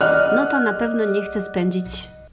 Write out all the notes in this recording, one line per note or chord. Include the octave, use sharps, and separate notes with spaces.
D5 D#5 F#5 F6 F#6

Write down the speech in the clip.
no to na pewno nie chcę spędzić